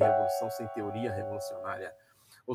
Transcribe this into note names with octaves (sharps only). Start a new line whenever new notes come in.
C#5 E5 F#5 G5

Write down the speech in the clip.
revolução sem teoria revolucionária. Ou